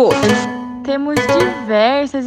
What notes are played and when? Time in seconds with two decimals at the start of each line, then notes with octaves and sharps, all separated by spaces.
0.11 C#4
0.23 G#3
0.29 B3
1.17 B3
1.29 C#4
1.40 B3